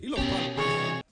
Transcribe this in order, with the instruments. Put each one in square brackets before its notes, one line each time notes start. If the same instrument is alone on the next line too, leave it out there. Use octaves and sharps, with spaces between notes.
[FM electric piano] B2 C#4 [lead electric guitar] G4 A#4
[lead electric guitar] C3 E3 [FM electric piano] G#4 [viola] C#5